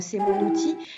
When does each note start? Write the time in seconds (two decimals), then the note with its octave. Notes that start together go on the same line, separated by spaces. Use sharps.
0.19 G#5
0.26 G4
0.32 G5
0.39 E4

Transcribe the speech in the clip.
c'est mon outil,